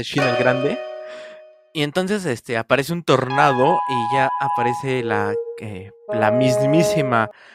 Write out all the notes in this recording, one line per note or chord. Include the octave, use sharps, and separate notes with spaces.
F#4 D5 D#5
G#5 B5
A#4
G#3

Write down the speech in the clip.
de Shin el Grande. Y entonces este aparece un tornado y ya aparece la, eh, la mismísima